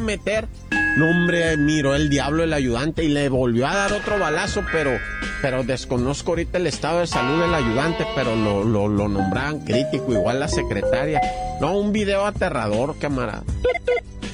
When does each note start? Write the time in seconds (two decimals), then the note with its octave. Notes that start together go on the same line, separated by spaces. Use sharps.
0.72 D#4 G#5 G#6 E7
1.95 C#2
3.74 D#6 G#6 D#7 E7
4.07 F#6 G#6 C7 E7
4.67 F6 G6 A#6 B6 C#7 D#7
4.84 A#6 C#7 D7
5.15 C#7
5.44 A#6
7.12 A3 F#4 A#4 F5
9.19 C#4
9.73 D#5
9.94 G4
10.15 D#5
10.53 F4
10.83 C5
11.16 F#5